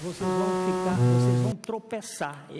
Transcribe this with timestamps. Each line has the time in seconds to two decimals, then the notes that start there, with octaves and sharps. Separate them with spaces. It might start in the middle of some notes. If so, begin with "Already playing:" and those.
0.21 F#3
0.95 B2